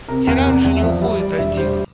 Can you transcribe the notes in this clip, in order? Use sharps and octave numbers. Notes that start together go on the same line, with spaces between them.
C3 A#4
E2 A#4
C3
D5
E2
E5
F3
G3 E5
G3 D5
E1 E5
G3 C5